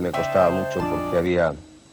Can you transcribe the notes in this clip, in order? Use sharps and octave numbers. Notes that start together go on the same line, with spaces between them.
C#3 D4 D#4 C5 E5 G5
A#1 F2 G3 G#3 D4 F4 D5 A5